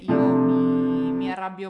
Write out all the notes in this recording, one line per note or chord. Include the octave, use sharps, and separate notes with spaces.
C3 F3 A3 D4